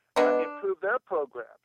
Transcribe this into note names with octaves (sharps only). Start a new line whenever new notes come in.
B2 G#3 B3 D4